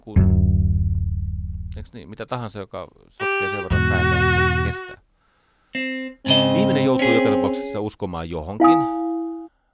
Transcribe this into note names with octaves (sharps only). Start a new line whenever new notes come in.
D1 F#2
G4
E2 G#2 B2 F#4
C4
G#2 C#3 C4 D#5
C#4 G#4
E4 F5 G#5 D#6